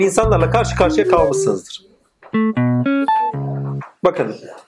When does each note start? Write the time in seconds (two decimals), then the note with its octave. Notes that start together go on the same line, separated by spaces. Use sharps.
0.23 B1
0.83 D#4
1.04 F#4
1.17 D#3 C#5
1.32 G4
2.34 A3
2.57 B2
2.86 C#4
3.08 A5
3.33 C#2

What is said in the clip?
insanlarla karşı karşıya kalmışsınızdır. Bakın